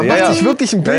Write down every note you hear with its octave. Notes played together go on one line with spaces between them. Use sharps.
E4